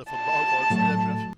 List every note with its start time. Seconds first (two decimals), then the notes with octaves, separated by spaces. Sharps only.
0.12 A5
0.70 A2 F#3 A3